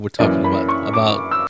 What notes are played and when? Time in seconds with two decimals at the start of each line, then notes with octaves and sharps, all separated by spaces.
0.19 F#2 E3 A#3 C#4 E4 D5
0.44 B5
0.69 C#6
0.93 D6
1.31 E6